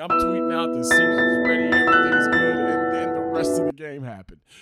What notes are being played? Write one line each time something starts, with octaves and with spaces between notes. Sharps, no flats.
B3 E4 B4 E5 E6
B3 E4 B4 E5 A6
A6
B6
E4 B4 F#5 A6
E6
F#6
F#6
A6
E4 B4 F#5
D4 F#4 B4 E5